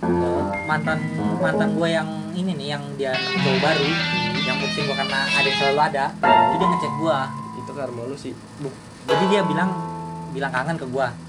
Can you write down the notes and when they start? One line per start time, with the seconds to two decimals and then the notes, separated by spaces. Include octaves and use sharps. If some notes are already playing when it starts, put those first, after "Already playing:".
0.03 F2
0.35 G2
0.53 C7
0.87 B6
1.18 G#2
1.40 C#5
1.53 G#3
3.15 F#4
3.39 C#3
3.55 G#2
3.71 F#4
3.83 G3
3.99 D4
4.35 D4
4.60 D#5
4.81 D5
5.10 C#5
5.28 E4
5.46 G#4
6.23 A#3 C#5 E5 F5 A5 A#5
6.59 F#5 B5 C6
9.09 F3 G#3 A3 B4